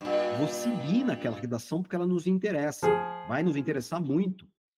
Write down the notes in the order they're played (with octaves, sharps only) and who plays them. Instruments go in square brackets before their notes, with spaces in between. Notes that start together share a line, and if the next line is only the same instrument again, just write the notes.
[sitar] G2 A#2
[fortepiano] F3 G#4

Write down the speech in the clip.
Vou seguir naquela redação porque ela nos interessa, vai nos interessar muito.